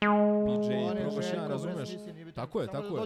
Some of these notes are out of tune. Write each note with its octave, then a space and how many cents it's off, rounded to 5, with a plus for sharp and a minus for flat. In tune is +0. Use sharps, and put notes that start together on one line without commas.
G#3 +10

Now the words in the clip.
Ma, PJ, je probaš jedan, bre, razumeš? mislim, Tako je, samo tako da je.